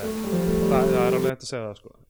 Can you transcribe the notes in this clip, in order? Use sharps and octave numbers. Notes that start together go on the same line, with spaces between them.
A3
G3
F3
A3
G3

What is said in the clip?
já. Það, það er alveg hægt að segja það sko.